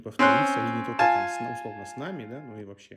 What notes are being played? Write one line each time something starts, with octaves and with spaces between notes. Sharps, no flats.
C4 C#4 C6 F#6
F4 G#5 A5